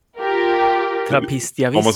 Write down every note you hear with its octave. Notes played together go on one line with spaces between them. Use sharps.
F4 G4 A#4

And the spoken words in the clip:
Trappist, ja, Om man visst.